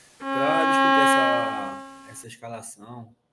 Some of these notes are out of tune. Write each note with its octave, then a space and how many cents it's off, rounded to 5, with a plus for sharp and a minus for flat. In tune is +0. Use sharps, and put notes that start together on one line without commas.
C#4 -40